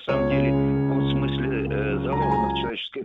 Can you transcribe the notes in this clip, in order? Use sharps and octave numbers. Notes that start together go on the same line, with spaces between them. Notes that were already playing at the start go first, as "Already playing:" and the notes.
C#2 C#5
C#3
G#3
C#2
C#2
C#3
C#2
C#3
F#3
C#2 A#5
G#5
C#2 A#5